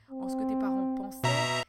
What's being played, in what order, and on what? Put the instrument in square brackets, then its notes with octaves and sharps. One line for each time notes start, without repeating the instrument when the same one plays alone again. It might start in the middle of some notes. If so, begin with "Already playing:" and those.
[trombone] C4
[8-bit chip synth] B2 E5 A#5